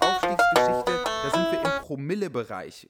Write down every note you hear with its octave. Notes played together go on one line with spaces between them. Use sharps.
F#4
F3
F5
B2
B3
A3
E4
C#4